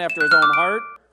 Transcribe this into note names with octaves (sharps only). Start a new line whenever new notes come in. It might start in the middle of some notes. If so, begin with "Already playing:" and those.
E7
F#6
F6
D6
D7